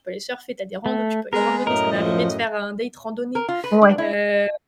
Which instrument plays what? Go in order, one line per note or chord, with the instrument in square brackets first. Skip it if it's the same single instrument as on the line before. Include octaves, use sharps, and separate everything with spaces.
[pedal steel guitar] A3
[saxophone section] G#3 B3 G#4 [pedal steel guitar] A#4
[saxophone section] F#2 A2 D#5 [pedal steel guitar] A#4
[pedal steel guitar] F3
[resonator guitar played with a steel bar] A#4
F4
B4
D4
E4